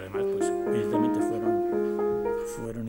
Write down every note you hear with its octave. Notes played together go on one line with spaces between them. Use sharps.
G3
F4
G#3
D#4
F4
F4
G#3
G#4
A#4